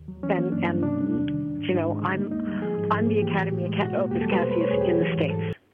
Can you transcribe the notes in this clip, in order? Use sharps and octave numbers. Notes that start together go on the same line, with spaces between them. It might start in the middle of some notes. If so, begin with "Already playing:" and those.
Already playing: D#2
F#3
E3 C#4
A#3
G2 D4
G3
C3 D4
G3
E2
D#3
D#3
G#2
G#2 D#4
G#3
D3
A#3
D#2 D#4
G3
F3 G#4
G#2
G#2
A#3
E3 G4
A2
A2
G#3
B2 F#4
A#3
E2 G4
G3 A4
B4
B2 C5
B4
A3 C#5
E2 G#4
G4
F#3
F#4
E3
G#2
A4